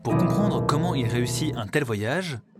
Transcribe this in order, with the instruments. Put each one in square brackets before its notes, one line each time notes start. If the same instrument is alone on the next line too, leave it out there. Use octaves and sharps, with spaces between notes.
[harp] D#1 B1 E4 D#5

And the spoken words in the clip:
Pour comprendre comment il réussit un tel voyage,